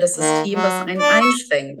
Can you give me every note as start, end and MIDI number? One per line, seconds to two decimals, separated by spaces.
0.16 0.41 51
0.16 0.41 58
0.51 0.82 54
0.98 1.20 62
0.98 1.20 74
1.21 1.31 85
1.21 1.31 88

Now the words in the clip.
das System, was einen einschränkt.